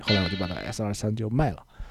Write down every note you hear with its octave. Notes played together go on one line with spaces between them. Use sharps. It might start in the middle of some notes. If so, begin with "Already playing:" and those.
D4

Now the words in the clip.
后来我就把它 S 二三就卖了，